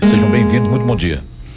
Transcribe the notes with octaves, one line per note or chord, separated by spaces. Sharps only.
G#3 A#3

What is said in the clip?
Sejam bem-vindos, muito bom dia.